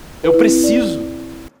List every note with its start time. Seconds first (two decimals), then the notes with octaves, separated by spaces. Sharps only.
0.24 B4
0.34 E4
0.44 C4
0.54 E4
0.64 D5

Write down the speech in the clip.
Eu preciso.